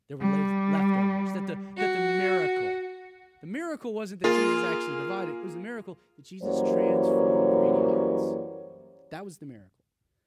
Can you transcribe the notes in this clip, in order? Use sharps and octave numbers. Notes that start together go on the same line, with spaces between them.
G3
F#4
A#3 F4 G#4
F#2 E3 G3 A#3 C5 C#5